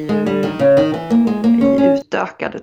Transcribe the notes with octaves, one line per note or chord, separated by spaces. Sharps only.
G#3
G3
D#3
C#3
D#3
E3
A#3
G#3
A#3
C#4
C#4